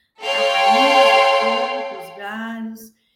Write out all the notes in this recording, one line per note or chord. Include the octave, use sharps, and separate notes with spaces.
A4 C#5 F5 G5 C6